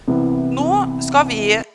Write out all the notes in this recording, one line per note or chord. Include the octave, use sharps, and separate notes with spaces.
C2 C3 E3 B3 E4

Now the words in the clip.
Nå skal vi